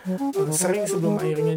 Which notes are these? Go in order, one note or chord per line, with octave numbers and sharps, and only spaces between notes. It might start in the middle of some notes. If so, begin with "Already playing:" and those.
F#3
C#4
G4
D#3
F#3
D#5
G4
G#3
F#4
A4